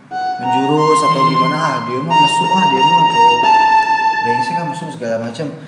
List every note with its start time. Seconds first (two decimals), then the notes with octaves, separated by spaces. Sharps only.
0.12 F#5
0.44 A#5
0.78 C6
2.11 A#5
2.45 A#5
2.78 A#5
3.11 A#5
3.44 A5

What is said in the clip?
menjurus atau Hmm. gimana ah dia mah mesum ah dia mah cowok brengsek kan mesum segala macam.